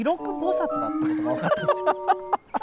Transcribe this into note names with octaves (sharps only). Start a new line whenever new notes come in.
D4 A4 D5 F#5 A5 B5
B4 D5 D#5 F5 C#6
D4 G5 D#6 E6
D#4
A4 D#5
F#4 D5 A#5 D6